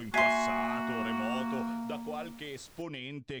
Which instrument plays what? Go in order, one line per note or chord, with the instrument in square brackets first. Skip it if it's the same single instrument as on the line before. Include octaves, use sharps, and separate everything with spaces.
[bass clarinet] A#3 [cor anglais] F#4 [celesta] E5 B6 C7 [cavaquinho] G#5 C6